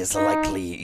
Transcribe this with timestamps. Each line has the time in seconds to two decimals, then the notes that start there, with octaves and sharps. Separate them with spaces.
0.15 D#4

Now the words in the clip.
is likely